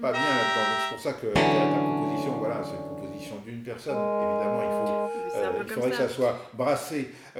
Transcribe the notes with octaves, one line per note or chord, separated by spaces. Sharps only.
G4 E5 A#5
D3 E3 F#3 C#4 D4
G#3 A#4 G#5